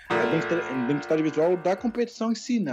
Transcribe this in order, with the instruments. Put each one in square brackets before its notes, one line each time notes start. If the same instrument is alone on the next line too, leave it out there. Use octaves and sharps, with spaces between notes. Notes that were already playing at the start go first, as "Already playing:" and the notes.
[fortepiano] A#1 A#2 A3